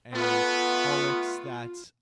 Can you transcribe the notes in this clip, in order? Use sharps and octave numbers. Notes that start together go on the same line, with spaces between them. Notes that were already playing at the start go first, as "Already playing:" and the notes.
A3 B3 F4